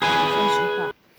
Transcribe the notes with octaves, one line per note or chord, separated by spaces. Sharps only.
G#4 B4 G#5